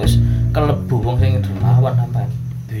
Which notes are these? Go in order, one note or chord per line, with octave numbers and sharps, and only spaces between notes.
A#1 E2
F#2 C#3
F4
G2 C#4
B2 E3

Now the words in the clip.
wis kelebu wong sing dermawan sampean. Duwe